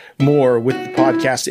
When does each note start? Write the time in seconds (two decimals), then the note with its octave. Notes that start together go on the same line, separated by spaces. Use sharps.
0.20 E5
0.70 F#4
0.97 E4